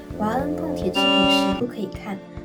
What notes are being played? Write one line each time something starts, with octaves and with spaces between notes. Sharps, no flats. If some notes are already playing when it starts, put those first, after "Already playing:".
F2
G3 C#4 F7